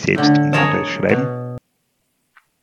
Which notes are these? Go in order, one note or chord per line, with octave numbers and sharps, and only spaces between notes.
A2 D3
G#4 A#4 C#5 D#5 A5
B2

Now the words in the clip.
selbst und andere schreiben.